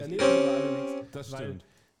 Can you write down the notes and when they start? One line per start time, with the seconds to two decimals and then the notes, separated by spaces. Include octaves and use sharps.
0.19 C4 C#4 G4 A#4